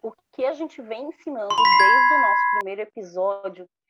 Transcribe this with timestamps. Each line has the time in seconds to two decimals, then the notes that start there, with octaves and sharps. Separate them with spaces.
1.50 C6
1.58 B5
1.65 B6
1.72 C7
1.80 G#6